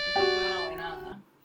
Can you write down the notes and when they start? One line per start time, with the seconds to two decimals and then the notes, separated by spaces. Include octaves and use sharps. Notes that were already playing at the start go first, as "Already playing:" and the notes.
Already playing: D5
0.16 G4
0.20 F#4